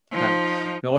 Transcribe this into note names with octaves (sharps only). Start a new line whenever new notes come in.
F3 D#4